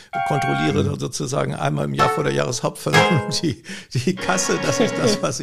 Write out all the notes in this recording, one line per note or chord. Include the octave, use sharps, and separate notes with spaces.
F5 G5 C#6
G2
F#4 A4
G#3 B3 G#4 A#4 C5
E2 B3 C#4 A#4 C#5